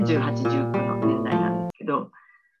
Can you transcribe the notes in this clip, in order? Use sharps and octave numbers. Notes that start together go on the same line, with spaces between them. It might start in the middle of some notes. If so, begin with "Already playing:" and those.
Already playing: A#2
G3
A#2
G3
A2
F3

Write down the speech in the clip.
18、19の年代なんですけど、